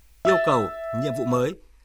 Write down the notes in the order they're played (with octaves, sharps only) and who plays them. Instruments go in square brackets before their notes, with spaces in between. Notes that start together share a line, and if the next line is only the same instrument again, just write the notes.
[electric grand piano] E5 E6 A6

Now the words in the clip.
yêu cầu, nhiệm vụ mới,